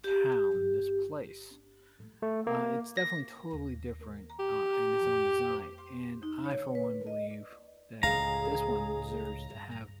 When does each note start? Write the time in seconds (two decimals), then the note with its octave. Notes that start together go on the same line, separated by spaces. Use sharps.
0.04 G4
2.22 A3
2.47 A#3
2.97 A#6
4.40 G4
6.23 D#4
6.45 C#5
6.63 C#5
6.75 B4
7.07 D#5
8.03 C#2 A2 G#4 F5 A#5